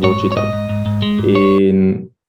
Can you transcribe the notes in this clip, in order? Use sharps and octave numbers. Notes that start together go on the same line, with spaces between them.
G#2 C#5
G#2
C#5
G#2 D#5
G#2
G#2
G#2
G#3
G#2
C#5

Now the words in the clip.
bo učitelj. In